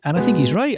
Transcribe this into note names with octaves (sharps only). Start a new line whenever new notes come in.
B2 G#3 B3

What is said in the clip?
And I think he's right.